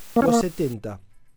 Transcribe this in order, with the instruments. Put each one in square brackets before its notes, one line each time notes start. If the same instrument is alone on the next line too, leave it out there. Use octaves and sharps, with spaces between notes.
[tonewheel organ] A#3
C#4
A#3